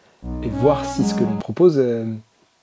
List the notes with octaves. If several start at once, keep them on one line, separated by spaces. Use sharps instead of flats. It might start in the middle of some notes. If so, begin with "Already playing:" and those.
B1
C#4
F#3 G#3